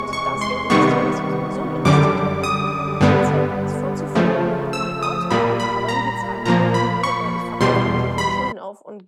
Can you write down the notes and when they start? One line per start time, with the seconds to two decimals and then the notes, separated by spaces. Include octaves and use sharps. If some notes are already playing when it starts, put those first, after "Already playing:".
Already playing: E2 C3 G#3 C#6
0.13 C#6
0.41 C6
0.70 C3 D#3 G3 B3 C#6
1.85 F#2 D3 G3 D6
2.44 D#6
3.01 G2 D3 G3 B3
4.15 C#3 F3 A3
4.73 E6
5.03 D#6
5.31 A#2 G3 A#3 B5
5.60 B5
5.88 A#5
6.45 A#2 F3 A#3 A#5
6.74 B5
7.03 C#6
7.61 E2 B2 G3 C6
8.18 B5